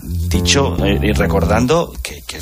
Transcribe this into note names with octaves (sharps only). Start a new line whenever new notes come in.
F2
C#2
E2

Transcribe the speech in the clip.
Dicho eh, y recordando que,